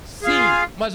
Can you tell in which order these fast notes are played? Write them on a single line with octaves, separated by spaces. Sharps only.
G#4 F5 F4